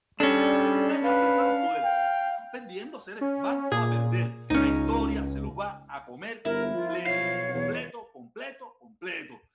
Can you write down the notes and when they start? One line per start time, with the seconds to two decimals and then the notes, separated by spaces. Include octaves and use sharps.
0.20 G3 C#4 D4 A4
1.04 B4 F5
1.84 G5
3.21 C#4
3.72 A#2 G#4
4.50 C#2 C#4 D#4
6.45 G1 E4 A#4
6.74 F3 F4
7.06 B1 C#5 F5
7.54 E2